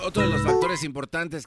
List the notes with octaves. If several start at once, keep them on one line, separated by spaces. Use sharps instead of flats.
C2 G#2 B4 E6 A#6
F#4 A4
B5 C6